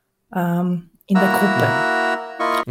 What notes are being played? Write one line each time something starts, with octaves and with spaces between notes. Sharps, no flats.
A#3 E4 F#4 A#5 E6
A#3 E4 F4 D#5 C#6